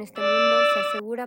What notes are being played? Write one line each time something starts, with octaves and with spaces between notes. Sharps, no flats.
D5 E6